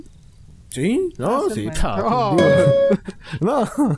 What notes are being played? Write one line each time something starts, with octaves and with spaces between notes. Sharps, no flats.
C#5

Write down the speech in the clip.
Sí, no, sí. No.